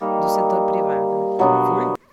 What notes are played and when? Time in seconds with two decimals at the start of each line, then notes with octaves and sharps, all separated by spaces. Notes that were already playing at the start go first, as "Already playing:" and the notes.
Already playing: G3 A#3 D#4
1.39 B2 F#3 B3 D4